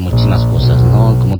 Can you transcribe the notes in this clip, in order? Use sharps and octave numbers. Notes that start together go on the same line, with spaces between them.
A#1
B1